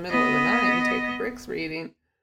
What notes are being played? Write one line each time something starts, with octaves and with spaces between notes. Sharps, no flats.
B3 D#5